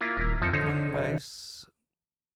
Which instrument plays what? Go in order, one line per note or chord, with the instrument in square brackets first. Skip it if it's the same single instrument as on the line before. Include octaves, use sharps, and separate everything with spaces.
[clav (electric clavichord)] A#3 E4 F4
[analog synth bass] D#1 [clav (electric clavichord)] E4 A#4
[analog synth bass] F2 [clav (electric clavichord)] F3 D#4 A4
[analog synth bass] D3 [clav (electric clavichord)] D#4 C5 C#5
[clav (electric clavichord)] B1